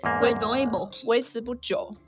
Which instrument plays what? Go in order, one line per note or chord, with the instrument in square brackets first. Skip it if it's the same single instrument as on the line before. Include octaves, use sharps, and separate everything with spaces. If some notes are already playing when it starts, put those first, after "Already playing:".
[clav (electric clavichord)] E2 G#2 A#3